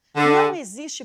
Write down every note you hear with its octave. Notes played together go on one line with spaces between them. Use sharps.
D3